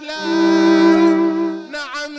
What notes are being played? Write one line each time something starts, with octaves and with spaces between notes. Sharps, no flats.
G3 E4